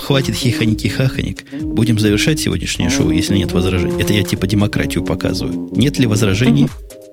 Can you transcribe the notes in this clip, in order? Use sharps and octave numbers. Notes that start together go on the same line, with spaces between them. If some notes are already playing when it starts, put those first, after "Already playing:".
F3
C#3
D#3
C#3
C#3
D#3
B2
C#3
D#3
F3
F3
F#3
F3
D#3
C#3
F#2
F#2
F#2
F2
F#2
F#2